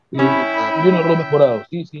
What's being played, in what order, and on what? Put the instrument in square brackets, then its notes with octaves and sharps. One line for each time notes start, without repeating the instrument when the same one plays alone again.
[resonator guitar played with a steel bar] C#4 [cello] E4 [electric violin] E5 G5 [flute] B5